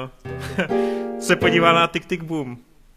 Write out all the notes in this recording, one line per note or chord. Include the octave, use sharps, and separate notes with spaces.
E2 C3
A#3 F4 G4 G#4 D5
C#3 F3 A#3 C4 A4 B4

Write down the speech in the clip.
uh, se podíval na Tick Tick Boom.